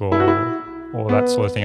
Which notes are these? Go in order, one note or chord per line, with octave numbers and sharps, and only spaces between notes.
E4
F#4
E4
B3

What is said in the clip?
or or that sort of thing.